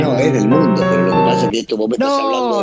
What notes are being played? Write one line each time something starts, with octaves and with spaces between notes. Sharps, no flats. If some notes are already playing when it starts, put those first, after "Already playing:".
Already playing: C3 D#3 F#5
C3
F#3 C5
F#3 C#5
D#3 A5